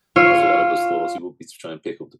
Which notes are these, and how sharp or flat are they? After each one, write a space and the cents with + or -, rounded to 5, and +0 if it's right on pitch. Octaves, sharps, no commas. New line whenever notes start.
F4 +0 C#5 +0 E6 +45